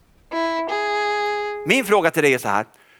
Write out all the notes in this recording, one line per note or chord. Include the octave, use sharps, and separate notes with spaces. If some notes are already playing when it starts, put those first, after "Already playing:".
E4
G#4